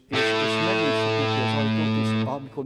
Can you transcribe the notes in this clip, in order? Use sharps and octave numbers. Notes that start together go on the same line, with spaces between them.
A2 A3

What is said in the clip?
és, és megnyissuk neki az ajtót, és amikor